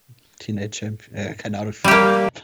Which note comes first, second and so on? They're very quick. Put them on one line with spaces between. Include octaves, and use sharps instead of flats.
G3 G4 A#3